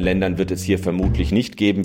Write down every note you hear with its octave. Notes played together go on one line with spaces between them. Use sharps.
F#2
C#2 A#2